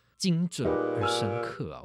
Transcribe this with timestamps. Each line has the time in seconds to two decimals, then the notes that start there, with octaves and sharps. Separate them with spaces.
0.65 A#2 D#4 G4 G#4 B4
1.01 G#5 E6 F6